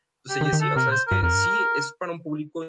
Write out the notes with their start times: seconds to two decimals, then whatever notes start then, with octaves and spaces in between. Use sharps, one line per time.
0.29 G4
0.41 D#3
0.45 G4
0.53 D#3
0.60 D3 A4
0.76 C3 A#4
0.88 A#2 C5
1.07 G2 A#4
1.23 F2 A#4
1.35 G2